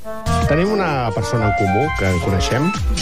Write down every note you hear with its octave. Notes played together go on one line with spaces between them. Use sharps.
A3
A#3
D#5
F2
A#4
D4
F5
G5
C6
C#3
A4
E6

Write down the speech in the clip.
Tenim una persona en comú que coneixem,